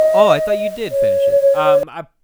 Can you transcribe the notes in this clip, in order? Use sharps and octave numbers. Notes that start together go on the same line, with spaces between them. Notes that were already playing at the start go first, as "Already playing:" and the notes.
Already playing: D#5
C#5